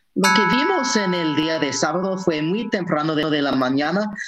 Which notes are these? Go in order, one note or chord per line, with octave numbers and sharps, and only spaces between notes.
A5 B5 E6 F#6 G#6 C#7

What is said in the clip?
Lo que vimos en el día de sábado fue muy temprano de, la mañana